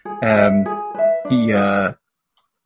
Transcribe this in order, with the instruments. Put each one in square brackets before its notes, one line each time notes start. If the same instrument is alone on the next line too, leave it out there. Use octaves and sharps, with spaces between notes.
[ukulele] G#4
B4 E5
G#4
B4 E5
D4
G#4 B4 F#5